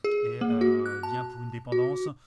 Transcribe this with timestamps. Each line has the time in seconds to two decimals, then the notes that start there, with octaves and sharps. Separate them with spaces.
0.04 G#4
0.41 A#3
0.61 F#4
0.86 F#6
1.03 A5
1.72 F#4